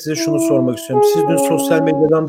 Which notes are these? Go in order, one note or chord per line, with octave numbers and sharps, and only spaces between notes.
E4
G#4
C#4